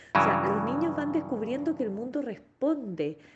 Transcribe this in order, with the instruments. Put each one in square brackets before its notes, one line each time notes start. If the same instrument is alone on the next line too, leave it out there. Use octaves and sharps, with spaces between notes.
[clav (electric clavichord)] G2 C#3 E3 F#3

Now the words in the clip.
O sea, los niños van descubriendo que el mundo responde